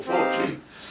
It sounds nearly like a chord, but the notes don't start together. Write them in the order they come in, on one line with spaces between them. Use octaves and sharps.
C4 G4 F5 C5 D#4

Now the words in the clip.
fortune. Mm.